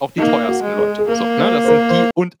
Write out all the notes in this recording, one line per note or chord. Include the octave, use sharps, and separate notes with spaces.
A#3 D#4
F#4
G#3
G#4
G#4
A#3 A#4
C5
C5
A#4
C5